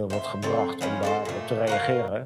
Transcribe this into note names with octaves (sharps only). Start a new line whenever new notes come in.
C5 E5
F#3 C4 A4
E3 F3 C#4
G#3 A4 C5
A#2 A3
F#4 A#4 F5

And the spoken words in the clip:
er wordt gebracht, om daarop te reageren.